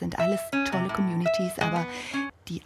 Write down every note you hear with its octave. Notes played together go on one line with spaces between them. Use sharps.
E5
C#4
C3
A2
E5
G#3
B3
C#4